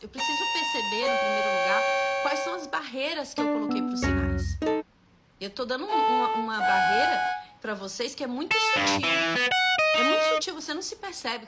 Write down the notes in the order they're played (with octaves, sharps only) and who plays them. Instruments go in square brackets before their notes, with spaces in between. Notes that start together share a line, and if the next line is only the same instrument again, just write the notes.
[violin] A#5
C#5 G5
[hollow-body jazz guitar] D4 D5
[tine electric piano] B3 E6
[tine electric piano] C2 F2 A#6 [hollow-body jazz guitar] F#3 C#4 C#5
[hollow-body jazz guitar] D#4 A4
[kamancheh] A4
F#5 G#5
[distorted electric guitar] A4
G2
E3
B3
F#5
D#5
D#4